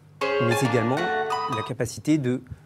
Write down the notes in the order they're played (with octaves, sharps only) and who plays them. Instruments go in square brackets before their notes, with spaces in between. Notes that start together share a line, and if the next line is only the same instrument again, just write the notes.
[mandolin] C#4 G#4 C5 C#5
G#5 A5
A#3 D4
A3 F#4 F#5
B5 D#6
D#6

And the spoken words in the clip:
mais également la capacité de